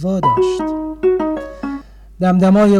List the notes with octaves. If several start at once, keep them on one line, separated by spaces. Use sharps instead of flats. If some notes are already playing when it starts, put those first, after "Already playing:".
B5
F#4
D#4
F#4
D#4
C#5
C#4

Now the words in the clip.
واداشت. دمدمای